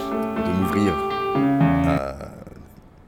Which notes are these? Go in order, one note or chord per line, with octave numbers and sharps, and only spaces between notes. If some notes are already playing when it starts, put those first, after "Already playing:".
Already playing: A3 C#4 G4
A3
A3
G4
G4
G4
C#3
E2